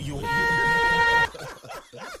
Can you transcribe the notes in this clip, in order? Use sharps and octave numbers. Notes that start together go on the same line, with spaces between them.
A#4